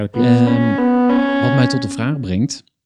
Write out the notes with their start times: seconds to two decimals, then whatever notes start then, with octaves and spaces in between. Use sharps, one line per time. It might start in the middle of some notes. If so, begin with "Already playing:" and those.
0.15 B3
0.46 C#4
0.78 B3
1.09 C#4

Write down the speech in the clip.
dat klopt. Ehm, wat mij tot de vraag brengt,